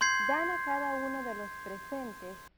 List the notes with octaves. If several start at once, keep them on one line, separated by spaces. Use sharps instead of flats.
C6 G6 G#6 C7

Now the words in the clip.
dan a cada uno de los presentes